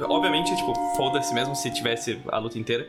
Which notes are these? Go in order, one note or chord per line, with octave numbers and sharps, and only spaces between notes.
D4 F#4 F5 A#5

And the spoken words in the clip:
Obviamente, tipo, foda-se mesmo se tivesse a luta inteira.